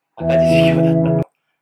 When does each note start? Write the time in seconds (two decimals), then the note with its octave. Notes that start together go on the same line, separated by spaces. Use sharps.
0.20 E2 E5
0.49 C#3 E3
0.77 E2
1.04 C#3